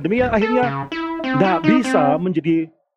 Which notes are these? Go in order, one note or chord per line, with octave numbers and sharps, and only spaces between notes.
D1
A4
C#3
E4
C4
E4
D#4
C4